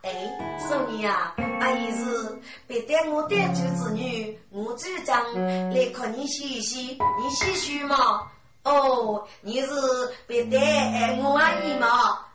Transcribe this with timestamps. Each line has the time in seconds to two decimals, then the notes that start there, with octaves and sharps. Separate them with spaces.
0.09 G#4 F#5 A5
0.39 D2 E4
0.61 D#4 A#5 C6 F#6
1.38 A#3 C4 A4 C#6
3.26 C#3 F3
5.34 F#3
7.00 B5
7.41 C7
10.35 A2
11.43 G3 C4